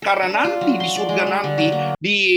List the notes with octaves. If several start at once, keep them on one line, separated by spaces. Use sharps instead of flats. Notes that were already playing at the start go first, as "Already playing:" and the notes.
A4
D4
F4
F#3
C6
D5
G#3
G3
D3
F#3
A#3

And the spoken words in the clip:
Karena nanti di surga nanti di